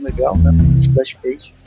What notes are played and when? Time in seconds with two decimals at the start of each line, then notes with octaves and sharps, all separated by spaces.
0.08 D#3
0.35 E2
0.59 C2